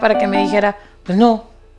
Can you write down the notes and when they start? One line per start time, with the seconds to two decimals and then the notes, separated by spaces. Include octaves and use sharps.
0.14 B3 D5 F#5
0.35 D4 F#5 A5